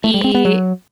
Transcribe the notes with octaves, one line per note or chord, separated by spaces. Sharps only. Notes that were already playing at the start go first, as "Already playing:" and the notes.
A3
G3
C4
B3
F#3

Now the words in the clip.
Y,